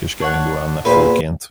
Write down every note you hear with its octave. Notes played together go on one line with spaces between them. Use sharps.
D4 C#5 F#5
E2 A#2 B4 C5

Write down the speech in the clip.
és Kevin Durantnak főként.